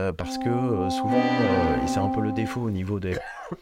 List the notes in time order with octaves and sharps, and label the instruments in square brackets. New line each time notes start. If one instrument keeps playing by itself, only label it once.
[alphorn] C4
C4
[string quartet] B2 B3 D4 G4